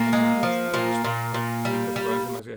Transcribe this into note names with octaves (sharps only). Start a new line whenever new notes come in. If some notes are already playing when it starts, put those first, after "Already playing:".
Already playing: A#2 A#3
G#3
F3
A#2 A#3
A#2
A#2
G3
G3